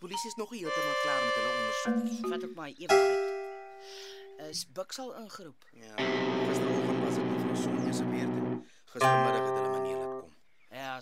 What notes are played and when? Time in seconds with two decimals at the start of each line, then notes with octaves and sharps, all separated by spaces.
0.14 A#5
0.66 C5 D5
1.85 A3 A#3 B4
2.24 F#4
2.89 G4 E5 F5 G#5
5.99 B1 C3
9.01 C3 G5